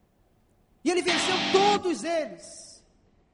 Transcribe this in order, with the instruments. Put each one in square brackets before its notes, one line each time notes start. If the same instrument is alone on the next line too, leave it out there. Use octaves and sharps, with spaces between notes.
[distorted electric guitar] E2 G2